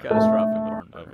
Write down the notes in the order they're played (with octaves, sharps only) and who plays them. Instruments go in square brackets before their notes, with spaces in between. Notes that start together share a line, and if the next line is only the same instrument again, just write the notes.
[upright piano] A3